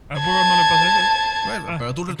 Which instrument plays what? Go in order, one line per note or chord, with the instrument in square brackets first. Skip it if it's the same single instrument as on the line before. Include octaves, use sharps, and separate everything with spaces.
[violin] A5 G#6